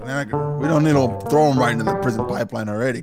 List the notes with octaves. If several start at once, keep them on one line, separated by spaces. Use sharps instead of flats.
A#3
D3
C#4
G2
A#3
D3
G3
B2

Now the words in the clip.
Man, we don't need to throw them right into the prison pipeline already.